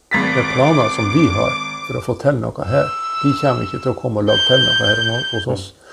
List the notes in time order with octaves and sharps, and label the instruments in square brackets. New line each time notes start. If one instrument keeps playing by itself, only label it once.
[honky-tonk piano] G#1 A6 B6 [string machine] D6
[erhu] E6
G6